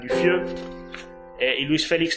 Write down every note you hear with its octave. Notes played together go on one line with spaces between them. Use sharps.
F3 C4 G4 B4 C5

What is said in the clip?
Duffieux eh, y Luis Félix